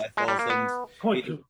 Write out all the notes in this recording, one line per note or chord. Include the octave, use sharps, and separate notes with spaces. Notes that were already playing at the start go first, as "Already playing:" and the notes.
G#3
G3
A#3
B3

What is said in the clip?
I thought, and quite,